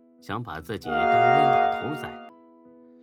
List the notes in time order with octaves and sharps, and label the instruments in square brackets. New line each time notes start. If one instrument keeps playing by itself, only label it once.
[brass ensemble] A#3 F#4 G#4 D#5 F5